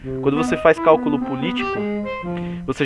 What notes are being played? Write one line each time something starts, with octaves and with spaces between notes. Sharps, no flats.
C3
B3
D#5
E4
B3
C4
B3
G4
G#3
C5
F3